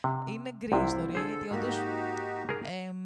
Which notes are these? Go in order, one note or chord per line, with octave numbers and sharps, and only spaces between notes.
C3
C2 C3 E4 F4 C5
D3 G#4 A4 C5
G#2 A#3 D#4 F#4 G4
G#4 A#4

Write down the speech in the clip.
Είναι grey ιστορία γιατί όντως.